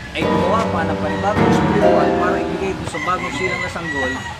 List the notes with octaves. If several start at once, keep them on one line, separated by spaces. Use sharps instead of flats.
F#1 G2 A#3 B4 C#5 D#5
D#2 A2 D3 F#3 A#3 B4
E2 F#4 G4 C5 D#5 F5